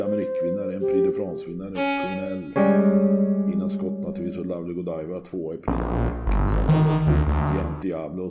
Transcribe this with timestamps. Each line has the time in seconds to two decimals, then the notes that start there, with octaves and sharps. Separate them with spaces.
0.04 C5
0.81 G4
1.75 C#4
2.56 G3 G#3 C#4
5.68 A#1
6.26 G1
6.48 G#1
6.69 D#3
7.07 D2
7.26 D2